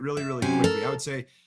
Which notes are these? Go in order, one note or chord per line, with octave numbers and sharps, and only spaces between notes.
E5
F#2 C3 C4 G4 G#5
A4 A#4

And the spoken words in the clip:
Really, really quickly. I would say